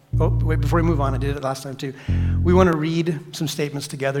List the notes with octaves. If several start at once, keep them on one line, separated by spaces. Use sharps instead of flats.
A#1
F1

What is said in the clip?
Oh, wait, before we move on, I did it last time too. We want to read some statements together.